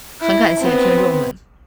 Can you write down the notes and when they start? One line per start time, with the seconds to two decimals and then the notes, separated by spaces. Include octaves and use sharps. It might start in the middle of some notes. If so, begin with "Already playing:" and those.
0.22 E4
0.59 B3 C4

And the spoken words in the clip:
很感谢听众们